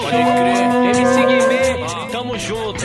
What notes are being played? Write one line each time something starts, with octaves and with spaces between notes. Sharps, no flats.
B3 F5
C5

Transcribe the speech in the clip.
Pode crer. MC Guimê, tamo junto.